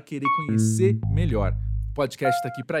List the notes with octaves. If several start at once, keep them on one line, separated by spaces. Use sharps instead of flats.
C#6
A2
G#1
F5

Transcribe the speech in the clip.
querer conhecer melhor. O podcast está aqui para